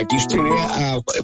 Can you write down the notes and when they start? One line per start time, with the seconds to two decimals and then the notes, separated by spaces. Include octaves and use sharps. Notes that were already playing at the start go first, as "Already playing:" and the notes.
Already playing: E4
0.10 B2 A5
0.30 A3
0.38 C#6
0.50 A3 B5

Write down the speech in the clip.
aquí usted ve a,